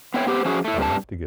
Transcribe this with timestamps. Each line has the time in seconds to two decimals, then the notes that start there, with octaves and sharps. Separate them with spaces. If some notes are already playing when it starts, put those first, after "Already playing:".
0.14 B3 C4 E4 C#5 G5
0.27 B3 G4 C5
0.45 F3 C#4 E4 F#4 G#4
0.65 A3 E4
0.78 G2 C3 A3 A5